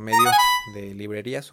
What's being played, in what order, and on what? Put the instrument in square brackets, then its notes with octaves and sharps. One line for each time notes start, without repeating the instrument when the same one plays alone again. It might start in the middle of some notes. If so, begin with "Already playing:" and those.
[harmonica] A#5
D#6
F#5
G#5
B5